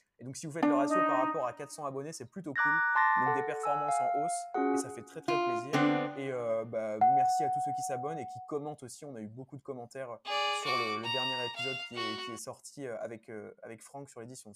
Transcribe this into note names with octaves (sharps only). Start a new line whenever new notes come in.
D4
D#4
A#5 D6 F#6 G#6 A#6
A5 C6 D6 A6 A#6
A4 F#5
F#5 G#5 E6
F5
C#4 F4 F#4 G#4 F#5
F4
D3 B3 C4 D4
F#5
G#4 D5
F#4 D6
A#5
F5
F#4 F#5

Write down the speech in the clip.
Et donc, si vous faites le ratio par rapport à 400 abonnés, c'est plutôt cool. Donc, des performances en hausse. Et ça fait très, très plaisir. Et euh, bah, merci à tous ceux qui s'abonnent et qui commentent aussi. On a eu beaucoup de commentaires sur le, dernier épisode qui est, sorti euh, avec, euh, avec Franck sur l'édition de